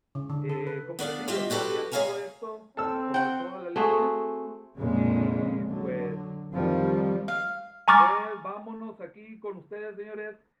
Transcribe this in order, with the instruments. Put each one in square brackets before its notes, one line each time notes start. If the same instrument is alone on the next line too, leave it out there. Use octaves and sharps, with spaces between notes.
[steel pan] C#3
D3
A4
B4
[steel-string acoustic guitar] B3 D4 D5 F5
G3 F4 G4 D#5 E5
D4 F#4 G4 A4 B4 G5
G#4 C#5 E5 F5 G#5 A#5
[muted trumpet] C4 [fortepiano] A4 E6
[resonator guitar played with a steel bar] F#5 G5
[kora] A3 C4 F#4 G#4
[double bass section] F2 A#2 C#3 G#3
D3 F#3
F2 D#3 F3 G3
[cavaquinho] F5
[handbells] G#5 A#5 C#6 D6 F6 A6